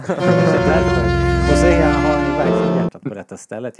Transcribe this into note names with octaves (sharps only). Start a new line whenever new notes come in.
A#2 E3 F#3 F4
C2 F2
D4
D#2 A2 F3 A3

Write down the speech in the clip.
kanske är därför. Och så är har han ju verkligen hjärtat på rätta stället.